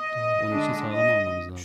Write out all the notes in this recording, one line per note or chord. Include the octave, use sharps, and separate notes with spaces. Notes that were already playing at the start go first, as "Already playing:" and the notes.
Already playing: D#5
D3 G#3 D4
D#5